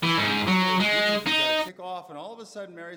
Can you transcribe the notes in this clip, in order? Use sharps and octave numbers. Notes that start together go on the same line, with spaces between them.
E3
G#2
F#3
G#3
D#4